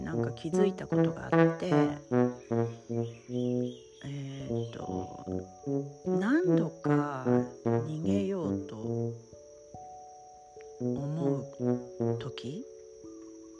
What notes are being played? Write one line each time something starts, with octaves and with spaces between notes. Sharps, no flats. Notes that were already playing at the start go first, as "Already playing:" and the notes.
A#2
F#3
E3
E3
D3
B2
A#2
A#2
B2
A#2
F#2
F#2
C#3
F#3
E3
D3
B2
A#2
G2
G2
A#2
B2
C#3
B2
A#2